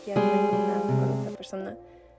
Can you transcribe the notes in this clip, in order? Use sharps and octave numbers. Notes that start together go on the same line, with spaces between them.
G3 G#3 G#4
G3
C3